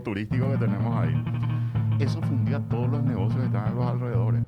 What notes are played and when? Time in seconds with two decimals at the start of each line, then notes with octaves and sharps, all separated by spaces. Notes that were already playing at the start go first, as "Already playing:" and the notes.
0.31 A#2 E3 F#3
0.43 E3 F#3
0.55 F3 G3
0.67 G3 A3
0.79 A#2 G#3 A#3
0.90 D#3 F3
1.03 D3 E3
1.14 D#3
1.26 A#2 E3
1.34 D#3
1.42 D3
1.49 D#3
1.74 A2 D3 E3
1.91 D#3
2.01 E3
2.06 D#3 F3
2.22 A2 D#3 F3
2.47 D#3
2.70 A#2 D3
2.83 D#3
2.94 D3
3.07 D#3
3.18 A#2
3.30 D#3 F3
3.43 F3 G3
3.66 B2 F#3 G#3
3.82 E3 F#3
4.14 A#2